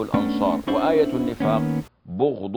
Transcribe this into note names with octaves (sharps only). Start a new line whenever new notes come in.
A3 B3 C#4 D4
B3 C#4 D4 E4 C5
D#3 A#3 B3 C#4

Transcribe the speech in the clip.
الأنصار وآية النفاق بغض